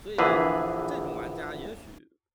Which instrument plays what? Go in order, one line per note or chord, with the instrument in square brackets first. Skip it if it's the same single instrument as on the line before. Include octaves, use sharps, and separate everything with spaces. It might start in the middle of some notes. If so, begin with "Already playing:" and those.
[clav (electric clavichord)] A#1 D3 E3 G#4 B4